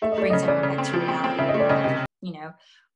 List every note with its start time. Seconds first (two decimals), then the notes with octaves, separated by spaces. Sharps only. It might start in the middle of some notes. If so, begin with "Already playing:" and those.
0.02 A3 E5
0.12 D#5
0.18 A3 D5
0.30 C#3 D#5
0.48 C#3 D5
0.63 C#3
0.78 C4
0.93 F3
1.08 C4
1.24 C4
1.38 C#3 E5
1.49 D#5
1.54 A3
1.60 D5
1.69 C#3 D#5
1.84 C3 D#5